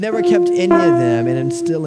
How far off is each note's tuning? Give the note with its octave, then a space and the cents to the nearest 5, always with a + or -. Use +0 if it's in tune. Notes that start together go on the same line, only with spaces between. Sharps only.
F4 +10
F4 -45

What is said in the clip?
never kept any of them, and am still